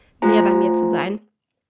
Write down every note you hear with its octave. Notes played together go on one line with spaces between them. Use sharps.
A3 F4 F#4 C5 G#5 A#5